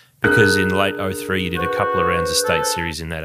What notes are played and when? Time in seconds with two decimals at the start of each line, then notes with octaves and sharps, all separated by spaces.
0.24 D4 G#4 A#4 F#6
1.56 F#4 B4 C5
2.44 A4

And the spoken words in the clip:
because in late 03 you did a couple of rounds of state series in that